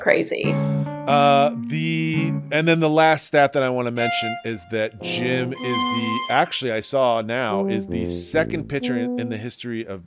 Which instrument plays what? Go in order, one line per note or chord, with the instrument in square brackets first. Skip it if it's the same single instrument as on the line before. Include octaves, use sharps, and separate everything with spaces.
[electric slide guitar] D3 G#3 C#4 A4 C#5
D4
A#3
D3 G#3 C#4
[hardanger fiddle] F5
[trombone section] G#2 B2 F3
[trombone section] B3 [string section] C6
[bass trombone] G3
F2
A1
B3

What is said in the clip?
crazy. Uh, the and then the last stat that I want to mention is that Jim is the actually I saw now is the second pitcher in, in the history of